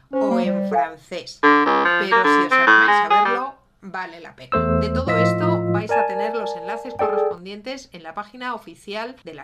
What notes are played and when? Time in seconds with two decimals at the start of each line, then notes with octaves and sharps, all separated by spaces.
0.13 C#4 C5
0.30 A#3
0.45 G3
0.71 A4 F5 G#5
1.43 D3
1.65 C#2
1.84 F3
2.11 A#3
2.24 D3
2.51 C4
2.67 A2
2.88 G#3
3.10 G#4
3.25 G3
4.52 E2 A3 C5 E6
5.07 A2 F3 F4 D#5 E6 B6
5.89 A#4 D5 G#5 A5
6.99 G#4 A4 D5 G5